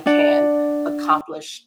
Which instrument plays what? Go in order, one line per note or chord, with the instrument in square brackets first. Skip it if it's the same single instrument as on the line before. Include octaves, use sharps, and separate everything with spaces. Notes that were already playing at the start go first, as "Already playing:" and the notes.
[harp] D4 D5 F#5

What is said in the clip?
can accomplish